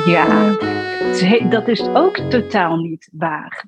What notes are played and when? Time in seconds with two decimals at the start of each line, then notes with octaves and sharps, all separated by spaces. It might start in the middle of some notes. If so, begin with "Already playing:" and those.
Already playing: A4
0.22 E3 B3 D#4
0.61 G#2 F#4
1.01 F#3 B3
1.39 B2 G#4
1.79 F#3 B3
2.18 F#1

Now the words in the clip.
Ja, dat is ook totaal niet waar.